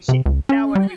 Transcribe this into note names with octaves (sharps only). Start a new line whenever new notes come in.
C3
C#2
C#4
G3